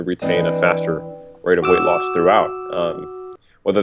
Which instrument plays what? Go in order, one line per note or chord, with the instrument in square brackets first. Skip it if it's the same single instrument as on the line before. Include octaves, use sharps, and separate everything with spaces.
[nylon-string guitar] E3 C4 D4 B4 D5 D#5
[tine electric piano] F#4 D6 E6